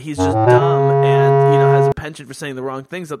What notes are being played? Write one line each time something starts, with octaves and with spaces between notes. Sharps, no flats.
F#2
A2
B2
C#3